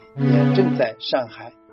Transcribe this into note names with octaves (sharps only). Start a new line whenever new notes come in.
C#3 B3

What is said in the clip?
也正在上海